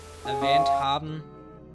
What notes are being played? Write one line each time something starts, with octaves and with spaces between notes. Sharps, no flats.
G#4
C#3
F5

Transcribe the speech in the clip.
erwähnt haben.